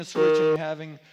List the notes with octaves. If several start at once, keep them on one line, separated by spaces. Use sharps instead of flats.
D#3